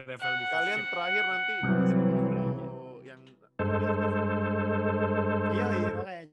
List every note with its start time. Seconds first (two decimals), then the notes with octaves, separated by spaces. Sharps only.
0.21 F#5
1.63 C2 E3 F#3 C4
3.59 G2 G#3 A4 C5